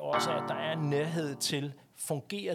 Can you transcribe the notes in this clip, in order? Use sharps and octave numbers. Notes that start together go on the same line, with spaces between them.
A#2 D3 G3 F#5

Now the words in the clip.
også, at der er nærhed til, fungerer